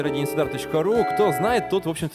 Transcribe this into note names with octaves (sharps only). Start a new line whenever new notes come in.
C#3 D#4 G4 A4
E4 F#5 F6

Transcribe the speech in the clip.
radioinstandard.ru. Кто знает, тот, в общем-то,